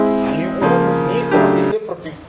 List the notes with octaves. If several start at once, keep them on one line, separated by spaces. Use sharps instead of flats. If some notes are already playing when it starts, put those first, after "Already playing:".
Already playing: G#3 C4 E4
C#3 F3 A#3
C#3 F#3 A3 D4 G4